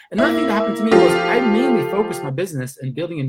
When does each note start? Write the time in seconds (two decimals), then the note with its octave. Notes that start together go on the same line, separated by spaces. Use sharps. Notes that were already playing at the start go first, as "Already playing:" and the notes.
0.18 A#3 E4
0.91 F3 F4 G4 A4